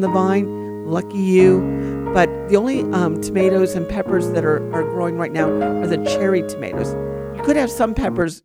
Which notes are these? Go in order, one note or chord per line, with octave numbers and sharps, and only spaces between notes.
G#2 G#3 A#5
C#2 C#3 A#3
A#4
G#2 D#3 G#3
C#5
A#2 F3 G#3
A#4
G#2 D#3 G#3 C#5
F5
F5
C#5
C#2 C#3 A#3
A#4
A#2